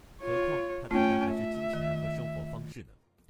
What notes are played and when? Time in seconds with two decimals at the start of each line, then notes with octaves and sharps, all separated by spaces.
0.22 F4 C#5
0.91 A3 C#4 F4 G5
1.31 E5
1.73 D#3